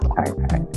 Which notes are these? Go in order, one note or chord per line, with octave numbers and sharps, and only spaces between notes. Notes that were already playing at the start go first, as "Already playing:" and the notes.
F#2 C#3 A3 C#4
C#3 E3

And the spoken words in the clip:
とかはいはい。